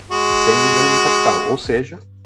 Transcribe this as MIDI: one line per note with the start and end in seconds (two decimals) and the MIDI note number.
0.11 1.53 56
0.11 1.53 66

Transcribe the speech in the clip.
sem o ganho de capital. Ou seja,